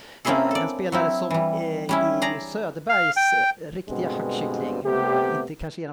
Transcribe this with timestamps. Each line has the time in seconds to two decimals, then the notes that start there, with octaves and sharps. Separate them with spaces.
0.25 A#3 C4 C#4 E4 G#4 A4
0.51 A4 D5
0.92 F#3 C4 E4
1.31 E3 G3
1.89 G3 C#4 E4
2.22 G#4 D5 A#5
2.89 F5
3.16 G5
3.88 G2 B2 D3 G#3 C4
4.83 C3 A3 B3 G4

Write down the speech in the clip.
Eh, en spelare som är, är ju Söderbergs eh, riktiga hackkyckling och inte kanske er